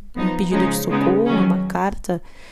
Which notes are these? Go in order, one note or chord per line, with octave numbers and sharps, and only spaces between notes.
F3 B3 D#4
C#3 F3 G#3 D#4
C#3 G#3 B3 D#4
D#3 F#3 C#4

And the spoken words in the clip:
um pedido de socorro, é uma carta